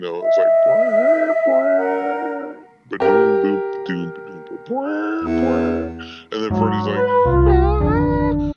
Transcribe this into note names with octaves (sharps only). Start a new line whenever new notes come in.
D#5 E5
A#4 F#5
G4 A#4
E2
G#2 F#3
B4
C2 F4
G#1 F2 D3 D4
D4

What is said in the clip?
know, it's like, blah, blah, ba-doom, boop, ba-doom, ba-doom, ba- blah, blah. and then Freddie's like, yeah,